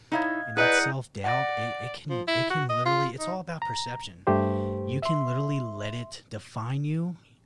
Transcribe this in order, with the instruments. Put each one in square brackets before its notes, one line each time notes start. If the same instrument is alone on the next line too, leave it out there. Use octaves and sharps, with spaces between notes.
[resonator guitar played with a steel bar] D#4 E4 C#5 [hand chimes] D#5 F5 G#6
[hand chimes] E4 A#5 G6 [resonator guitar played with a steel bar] G#4 D5 D#5 [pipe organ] B4 [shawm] F#5
[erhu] D5 [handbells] F#5 A#6
[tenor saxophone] F3
E4
F#4
D#5
F4
D#4
[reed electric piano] A#5
G2 A3 G4 C5
E5 C6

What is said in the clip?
And that self doubt, it, it can it can literally it's all about perception. You can literally let it define you.